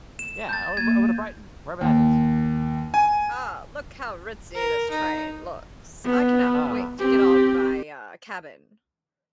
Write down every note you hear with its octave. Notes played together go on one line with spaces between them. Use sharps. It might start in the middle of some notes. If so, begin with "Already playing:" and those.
E7
G6 A6
A#3 G#6 D#7
D#2
G#5
A#4
D#4
B3
C4 G4